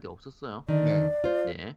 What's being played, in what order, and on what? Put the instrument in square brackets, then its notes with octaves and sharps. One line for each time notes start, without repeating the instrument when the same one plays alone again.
[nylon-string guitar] D3 D#3 [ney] D5
[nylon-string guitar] F4 C5